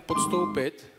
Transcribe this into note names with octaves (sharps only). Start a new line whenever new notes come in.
C6
G#2 D#3 G3 D6
C6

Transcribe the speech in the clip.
podstoupit